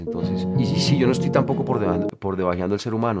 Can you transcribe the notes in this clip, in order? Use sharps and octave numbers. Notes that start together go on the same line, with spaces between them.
A#3
F#2
A#3
C#3
F3
C#3
A#3
F3
F3
G#3
G#3
D#4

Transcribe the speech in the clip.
Entonces, y sí, yo no estoy tampoco por, por debajeando el ser humano.